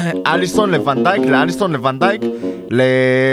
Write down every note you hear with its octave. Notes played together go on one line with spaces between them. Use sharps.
F#2
F#2
F2
G#2
A#2
C3
A#2
A#2
F#2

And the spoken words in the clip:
אליסון לוונדייק, לאליסון לוונדייק, ל...